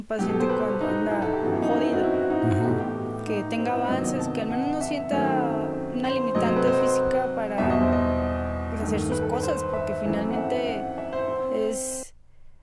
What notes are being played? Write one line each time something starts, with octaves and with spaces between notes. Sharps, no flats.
B2 F#3 B3 G4
A4
C5
B4
A4
D#4
D#4
E4
A4
G4
F#2 E3 B3 F#4
E4
D#4
C4
E4
F#4
E4
F#4
E4
D#4
E4
D#4
F#4
A4
A2 E3 B3 G4
G4
D#4
C4
E4
C3 D#3 F#3 B3 D#5
D#5
A5
F#5
E5
F#2 D#3 F#3 A3 C4
C5
C3 F#3 A3 C4 D#5
C5
B4
C5
E2 B2 G3 E5
D#5
C5
D#5
G2 D#3 A3
B4
A4
B4
C5
E5
F#2 E3 A3 C4
F#5
E5
F#5
E5
C5
C4